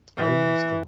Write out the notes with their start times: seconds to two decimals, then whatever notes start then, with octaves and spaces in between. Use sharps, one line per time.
0.17 E3